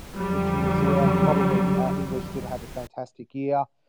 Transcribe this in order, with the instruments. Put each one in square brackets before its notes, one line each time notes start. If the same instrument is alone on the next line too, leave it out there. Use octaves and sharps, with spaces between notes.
[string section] F2 D3 F#3 G3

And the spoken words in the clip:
which is, yeah, probably uh, English did have a fantastic year.